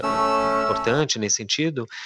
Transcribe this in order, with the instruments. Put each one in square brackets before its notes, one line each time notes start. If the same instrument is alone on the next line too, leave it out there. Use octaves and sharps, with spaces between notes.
[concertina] A3 C#4 E6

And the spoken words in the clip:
importante nesse sentido,